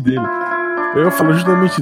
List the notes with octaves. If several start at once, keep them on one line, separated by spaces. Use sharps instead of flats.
F4
E4
F4
E4
D4
C#4
C#4
D4